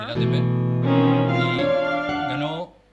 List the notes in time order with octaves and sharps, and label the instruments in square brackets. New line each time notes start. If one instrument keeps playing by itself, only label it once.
[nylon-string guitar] B2 E3 A3
[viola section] D#3 C4 C#4
C4 F4 F5
[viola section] D4 F5 [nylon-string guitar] C#5
[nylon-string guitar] F#5